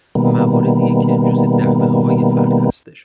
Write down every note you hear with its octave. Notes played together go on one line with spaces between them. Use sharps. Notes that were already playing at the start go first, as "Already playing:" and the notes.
B2 D#3 G3 A#3 B3